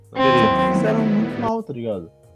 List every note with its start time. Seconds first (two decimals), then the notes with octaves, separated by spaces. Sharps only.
0.16 D#2 D#3 F#3 B3 C4 E4
1.14 A2 G3 B3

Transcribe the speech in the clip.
Só Poderia. que fizeram muito mal, tá ligado?